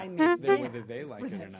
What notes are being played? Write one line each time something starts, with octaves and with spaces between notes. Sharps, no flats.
D#4
F4
G4